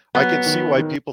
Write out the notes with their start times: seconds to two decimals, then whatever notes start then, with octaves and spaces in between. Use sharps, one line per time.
0.15 F#3 B3
0.46 D#3
0.77 D#3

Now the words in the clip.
I can see why people